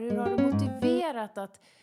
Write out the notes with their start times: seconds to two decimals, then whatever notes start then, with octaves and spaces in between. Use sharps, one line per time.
0.10 G#3
0.25 G4
0.38 C#4
0.52 G#2
0.66 C4
0.82 B3